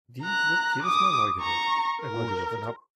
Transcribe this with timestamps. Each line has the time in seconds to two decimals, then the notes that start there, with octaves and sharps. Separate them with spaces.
0.22 A#5 F#6
0.83 D6 D#6
1.40 A#5 C#6
2.00 A#4